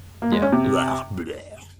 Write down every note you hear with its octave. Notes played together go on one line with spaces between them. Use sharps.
A#3
G#3
C#4
C3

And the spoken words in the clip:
Yeah. Blah, blah.